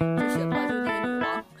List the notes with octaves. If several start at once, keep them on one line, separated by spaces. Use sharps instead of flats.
E3
B3 D4
E3
B3 D4
B3
E4 A4
B3
E4 A4